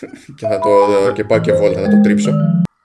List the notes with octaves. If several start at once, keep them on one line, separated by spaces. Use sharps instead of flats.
E5
B5
G#5
E3
C5
A#4
G#3
D#3
F3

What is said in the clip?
και, θα το, και πάω και βόλτα, θα το τρίψω.